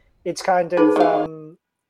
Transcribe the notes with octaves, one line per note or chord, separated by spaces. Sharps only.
D#4 G#4 B4 C5
D#3 F5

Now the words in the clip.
it's kind of um,